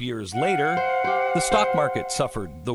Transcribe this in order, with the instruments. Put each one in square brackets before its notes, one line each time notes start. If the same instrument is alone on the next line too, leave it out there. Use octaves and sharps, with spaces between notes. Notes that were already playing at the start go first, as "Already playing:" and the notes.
[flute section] F5 F#5
[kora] C5
G4 C5
C5